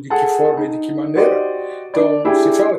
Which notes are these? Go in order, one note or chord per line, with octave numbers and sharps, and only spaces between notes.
G#4 A4 F#5 A5
D#4
F#4 G4 C5 D5 D#5
D4 D5
D4 E4 G4 G#4